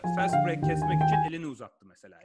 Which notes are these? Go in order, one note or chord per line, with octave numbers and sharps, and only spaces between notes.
F3 G#5
G5
G5
D3 F5
D#2 G5
G#5
D#3
G5
G#5